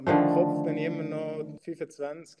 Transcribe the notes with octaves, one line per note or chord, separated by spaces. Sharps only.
D3 D#3 F3 A3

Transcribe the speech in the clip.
Mit dem Kopf bin ich immer noch 25.